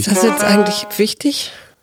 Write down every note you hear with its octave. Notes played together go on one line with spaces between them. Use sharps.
F#3
D4
G#3